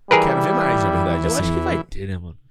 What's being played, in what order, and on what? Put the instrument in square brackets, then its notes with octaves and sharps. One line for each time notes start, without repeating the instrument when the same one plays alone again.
[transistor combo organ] E3 [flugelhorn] G3 [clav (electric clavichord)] G#4 A#4 B4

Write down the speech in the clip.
quero ver mais, na verdade. Eu assim, acho que eu- vai ter, né, mano?